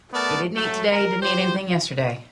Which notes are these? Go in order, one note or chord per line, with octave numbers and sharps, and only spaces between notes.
A3 B3 A#4 D5 A5
F#3 A3
A#4
F4 G4 C5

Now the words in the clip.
You didn't eat today, you didn't eat anything yesterday.